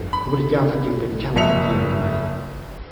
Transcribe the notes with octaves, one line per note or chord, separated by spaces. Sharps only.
B5
F#1 F2 E5 C#7 F7